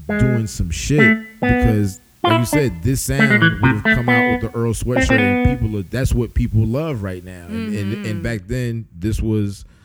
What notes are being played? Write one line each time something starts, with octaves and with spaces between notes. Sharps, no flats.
G#3
A3
B3
F4
E4
D4
A3
G#3
E3
C3
A3
B3
C4
C4
B3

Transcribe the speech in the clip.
doing some shit because like you said this sound would have come out with the earl sweatshirt and people are, that's what people love right now and, and and mm-hmm. back then this was